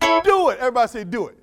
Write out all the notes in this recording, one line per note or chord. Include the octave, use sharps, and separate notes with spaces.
E4 A4 C#5